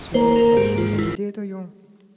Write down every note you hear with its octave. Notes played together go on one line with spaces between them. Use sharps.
A#3 C5
A#4
G#2 G4
F4
E4